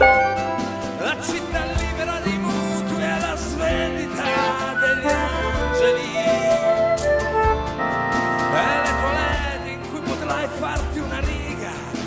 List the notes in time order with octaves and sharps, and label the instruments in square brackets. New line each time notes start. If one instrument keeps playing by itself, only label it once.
[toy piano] C5 D#5 G5
[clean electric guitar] G3
[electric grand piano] F3 C4
[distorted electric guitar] A3 [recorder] C5 [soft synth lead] A5
[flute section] F#6
D4
C5
B4
E5
D5
A4
[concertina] A#3 C4 D#5 E5